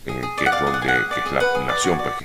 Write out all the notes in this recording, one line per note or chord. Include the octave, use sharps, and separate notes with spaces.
G#4
G#4
D5
F#5
D5 F5
G#4
F#5
G#4 G#5
F#5
G#4
D5
G#4
B4 F#5
G#4
D5
F#4 G#5
D5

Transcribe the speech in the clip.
que es donde que es la nación pues que